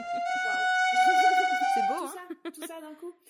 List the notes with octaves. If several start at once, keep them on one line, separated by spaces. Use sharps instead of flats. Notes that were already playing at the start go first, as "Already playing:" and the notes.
Already playing: F5
F#5
G5